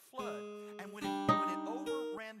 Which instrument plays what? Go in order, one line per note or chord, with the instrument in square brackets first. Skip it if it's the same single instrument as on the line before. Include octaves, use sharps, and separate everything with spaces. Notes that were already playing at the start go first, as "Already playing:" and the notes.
[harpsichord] G#3
G3 D4
[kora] D#4
[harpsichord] A#4